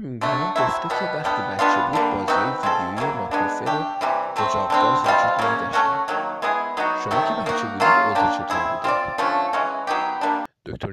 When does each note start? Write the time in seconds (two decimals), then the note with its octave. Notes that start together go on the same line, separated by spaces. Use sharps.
0.21 D3 F#3 A3
0.56 F#3 A3 C4 E4
0.90 B2 G3 B3
1.24 D3 G3 B3
1.59 G3 B3 D4 F4
1.93 D3 G3 A#3
2.28 C4 D#4 F#4 B4
2.63 G#3 C4 F4 A4
2.97 F#3 A#3 C#4 E4
3.31 G#3 B3 D4
3.66 A3 D4 G4
4.01 C3 E3 G3
4.36 F#3 A3 C4
4.70 D3 G3 C4
5.04 B2 G3 C4 F4
5.39 C#3 F#3 A#3 C#4
5.73 A3 C#4 F#4
6.08 D#3 F#3 A#3
6.42 G#3 B3 E4 G#4
6.77 F#3 B3 D#4 F#4
7.11 C3 D#3 F#3 A3
7.46 A#3 D#4 F#4
7.80 F#3 A#3 C#4 F4
8.15 A#3 D4 G4
8.50 C4 E4 G#4
8.84 C4 F4 A4 D5
9.18 D3 F3 A3 C#4
9.53 E3 G#3 C#4 F#4
9.87 F#3 B3 D#4 G4
10.21 G3 A#3 D4